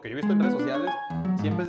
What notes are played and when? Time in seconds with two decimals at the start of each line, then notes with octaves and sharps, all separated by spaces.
0.23 G#3
0.42 B3
0.59 D4
0.74 C#5
0.87 G#5
1.10 E2
1.25 F#3
1.39 G#2
1.51 F3